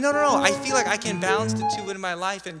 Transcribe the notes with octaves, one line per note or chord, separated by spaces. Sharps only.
G#4
C#4
C#5
C#3
G#4
A#3
F3
A4
A2
G#5
F5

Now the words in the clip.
know, no, no, I feel like I can balance the two in my life and